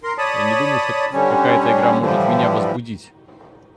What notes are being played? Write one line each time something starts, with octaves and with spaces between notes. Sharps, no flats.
A#4 C6
C#5 D5 A5 B5 D#6
D3 G3 C#4
A2 D3 E3 F3 G3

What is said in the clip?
я не думаю, что какая-то игра может меня возбудить.